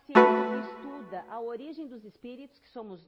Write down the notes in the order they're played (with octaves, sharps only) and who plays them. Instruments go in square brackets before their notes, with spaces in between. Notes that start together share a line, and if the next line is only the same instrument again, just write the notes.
[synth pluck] A3 F#4 B4